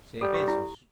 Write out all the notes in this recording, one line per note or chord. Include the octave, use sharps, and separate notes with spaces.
G3 A4
G4
E4